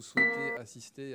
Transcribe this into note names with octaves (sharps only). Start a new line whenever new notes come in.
A#3 B6